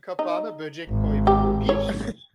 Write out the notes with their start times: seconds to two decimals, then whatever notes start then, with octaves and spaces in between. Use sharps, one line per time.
0.19 D#4
0.89 G#1
1.27 G4
1.69 C#5